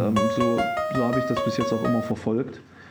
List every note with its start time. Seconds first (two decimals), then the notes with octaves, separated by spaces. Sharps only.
0.16 C#5
0.40 C#5
0.58 F5
0.77 D#5
0.95 D#5
1.13 D#5
1.37 C#5
1.60 C#5
1.85 D#5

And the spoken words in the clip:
ähm, so, so habe ich das bis jetzt auch immer verfolgt.